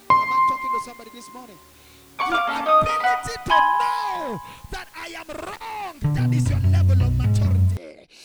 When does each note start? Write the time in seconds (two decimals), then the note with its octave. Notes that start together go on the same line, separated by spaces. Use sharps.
0.10 C6
2.19 F#5 B5 C#6 D6
2.32 F5 D6
2.47 A#3 C#4 A4
2.66 D#4 D#6
2.86 A#4 D#5
3.00 F#5 B5
3.50 G#5 B5 C6 G#6
6.04 D3
6.18 B2
6.46 F#1
6.64 F#2
7.00 B1
7.24 G#2
7.44 F#2